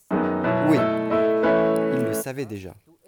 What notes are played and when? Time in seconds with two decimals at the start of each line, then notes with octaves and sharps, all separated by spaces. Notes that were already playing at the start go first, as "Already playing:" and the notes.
0.11 F#2 D#3 G#3 B3 D#4
0.44 B2 F#3 B3 E4
0.77 A3 E4 A4 D#5
1.10 A3 E4 A4 D#5
1.43 E3 A3 C#4 E4 B4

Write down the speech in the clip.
Oui, il le savait déjà.